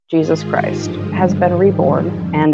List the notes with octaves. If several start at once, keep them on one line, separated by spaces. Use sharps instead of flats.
G#2 D#3 F4 G#4
D#4 G4
G2 D3 F3 G#3
G3
G#2 D#3 G3
F3 G#3
F2 D3